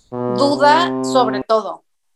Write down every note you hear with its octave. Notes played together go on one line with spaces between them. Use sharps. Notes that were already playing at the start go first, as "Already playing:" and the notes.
B2
C3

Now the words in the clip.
duda sobre todo,